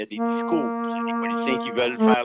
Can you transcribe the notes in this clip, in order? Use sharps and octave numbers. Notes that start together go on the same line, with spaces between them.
A#3
A3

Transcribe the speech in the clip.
a des discours, des policiers qui veulent faire